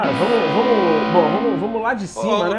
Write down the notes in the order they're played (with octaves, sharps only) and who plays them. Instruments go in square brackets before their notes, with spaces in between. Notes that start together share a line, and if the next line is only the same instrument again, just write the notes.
[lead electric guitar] C#4 B4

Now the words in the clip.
Ah, vamos, vamos, bom, vamos, vamos lá de cima, Lu, né?